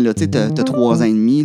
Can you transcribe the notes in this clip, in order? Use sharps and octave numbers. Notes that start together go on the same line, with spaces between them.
G2
D3
D#3
C4
D5
E3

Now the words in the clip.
Là. Tu sais, t'as, trois ans et demi.